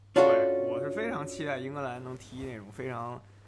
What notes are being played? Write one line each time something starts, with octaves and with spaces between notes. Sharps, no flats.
C#4 D4 F4 F#4 A4 C#5